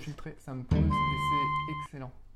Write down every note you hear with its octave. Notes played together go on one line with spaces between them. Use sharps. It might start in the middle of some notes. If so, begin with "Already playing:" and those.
D#2 D3 G3
D2 C6